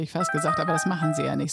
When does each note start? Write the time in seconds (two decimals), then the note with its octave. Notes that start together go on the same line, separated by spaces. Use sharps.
0.20 E5
0.29 G5
0.37 E5
0.48 D#5
0.68 G#5
0.76 G5
1.03 E5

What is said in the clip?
ich fast gesagt, aber das machen Sie ja nicht,